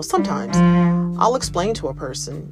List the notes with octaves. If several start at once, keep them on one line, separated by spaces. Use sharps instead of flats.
G3
F3